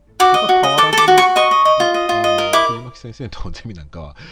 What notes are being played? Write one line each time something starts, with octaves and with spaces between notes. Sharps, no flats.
F#4 D6
D#5
F#4
D#5
A4 D6
A4 D6
F#4
C#6
F#4
D#5 C#6
D#5
D#5
F4
D#5
F4
D#5
A#4
E4 D6